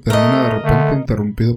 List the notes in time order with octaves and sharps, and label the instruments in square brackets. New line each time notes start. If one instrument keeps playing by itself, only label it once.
[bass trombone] A3 [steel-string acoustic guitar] A#4 D#5
[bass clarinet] D3 [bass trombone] A3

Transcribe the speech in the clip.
termina de repente interrumpido